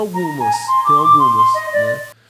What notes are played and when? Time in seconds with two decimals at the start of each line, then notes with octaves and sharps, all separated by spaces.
0.14 A#5
0.28 A#5
0.40 G#5
0.53 A#5
0.67 C6
0.84 D6
0.97 C6
1.02 D6
1.19 C6
1.36 C6
1.54 D#5
1.72 D5